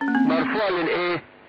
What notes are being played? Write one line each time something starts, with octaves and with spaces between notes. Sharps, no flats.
C#4
A#3
C4